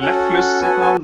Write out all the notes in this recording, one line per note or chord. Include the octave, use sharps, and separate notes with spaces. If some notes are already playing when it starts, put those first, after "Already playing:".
C#4 F#4 A4 F#5
B3 F#4 A4 G#5
F#5
G#5